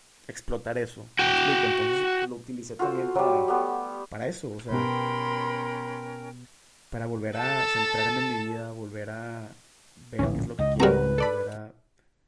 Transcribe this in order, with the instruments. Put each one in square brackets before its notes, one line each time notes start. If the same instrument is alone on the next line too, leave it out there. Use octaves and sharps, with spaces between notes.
[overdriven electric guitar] F#4 G5
[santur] F4 F#4 A4 C5
F#3 G3
G3 A3 B3
[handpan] B2 B3 G4 [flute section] C#4 A#4 G5 [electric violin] B5 C6
[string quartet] A4 E6 [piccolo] A5
[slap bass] D1 A#1 [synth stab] E3 C#4
[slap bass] C#2 [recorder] D#5
[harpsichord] G3 A#5 [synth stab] C4 F#4 A#4 [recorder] B4
[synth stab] A4 D5 B5